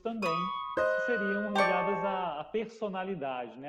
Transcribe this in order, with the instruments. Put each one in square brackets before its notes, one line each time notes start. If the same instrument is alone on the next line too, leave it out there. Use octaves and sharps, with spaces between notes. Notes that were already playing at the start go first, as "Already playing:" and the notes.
[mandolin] B5 D#6 [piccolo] C#6
[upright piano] C5 D#5 [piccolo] F#6
[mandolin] G4 C#6 [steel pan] D5 G5 [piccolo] A5